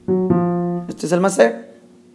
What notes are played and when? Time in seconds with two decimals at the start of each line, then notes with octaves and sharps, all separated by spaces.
0.08 F#3
0.30 F3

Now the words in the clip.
Este es el Maser.